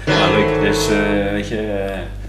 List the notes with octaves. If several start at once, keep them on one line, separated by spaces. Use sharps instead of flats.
D#3 E3 F#3 A3 B4 C5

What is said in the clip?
ja, leuk. Dus eh, weet je, eh,